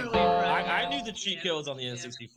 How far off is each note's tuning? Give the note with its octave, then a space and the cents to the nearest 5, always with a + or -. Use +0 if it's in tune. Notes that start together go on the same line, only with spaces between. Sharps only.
F3 +0 C#4 +0 A4 +10